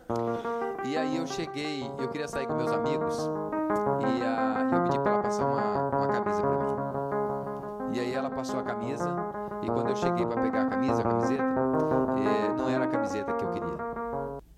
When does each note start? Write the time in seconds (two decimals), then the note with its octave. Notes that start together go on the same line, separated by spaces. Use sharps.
0.10 A#2
0.27 A#3
0.45 A#3
0.61 G4
0.79 G4
0.96 C4
1.13 C#3
1.30 G4
1.47 G4
1.65 G4
1.82 C#3
1.99 A#3
2.16 A#3
2.33 A#3
2.49 D#3
2.67 A#3
2.84 D#3
3.01 A#3
3.18 D#3
3.35 G#3
3.53 D#4
3.70 G#3
3.86 C#3
4.04 C4
4.21 C4
4.38 C4
4.56 C4
4.72 F3
4.89 C#3
5.06 G#3
5.24 G#3
5.41 C#3
5.58 G#3
5.75 C#3
5.93 C#3
6.09 G#3
6.26 G#3
6.43 C#3
6.60 G#3
6.78 C#3
6.94 C#3
7.12 G#3
7.29 C#3
7.47 G#3
7.63 G#3
7.80 C4
7.97 G#3
8.14 C4
8.32 C4
8.49 G#3
8.66 G#3
8.83 A#2
9.00 F3
9.17 G#3
9.34 G#3
9.51 G#3
9.68 A#2
9.85 G#3
10.02 F3
10.20 A#2
10.37 C4
10.53 C4
10.72 C4
10.89 A#2
11.05 A#2
11.23 C4
11.39 C4
11.57 C3
11.74 D#3
11.91 C3
12.08 C3
12.26 G#3
12.43 D#4
12.59 C3
12.77 D#4
12.94 C#4
13.10 C#4
13.28 A#3
13.45 F3
13.62 A#3
13.79 A#3
13.96 A#3
14.13 C#3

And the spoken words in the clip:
E aí eu cheguei, eu queria sair com meus amigos e, eu pedi para ela passar uma, uma camisa para mim. E aí ela passou a camisa, e quando eu cheguei para pegar a camisa, a camiseta, eh, não era a camiseta que eu queria.